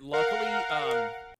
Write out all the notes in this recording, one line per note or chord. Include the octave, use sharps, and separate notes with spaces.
A#4 F5 F#5